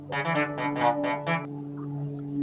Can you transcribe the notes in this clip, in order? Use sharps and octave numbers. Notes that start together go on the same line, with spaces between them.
C#3
E3
D3
B2
B2
A#2
B2
E3